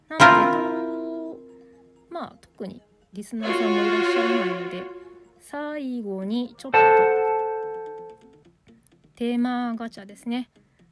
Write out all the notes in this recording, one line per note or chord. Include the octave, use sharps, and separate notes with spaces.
C4 E4 F4 A#4
F4 F#4 C#5
A4 C5 F#5 A5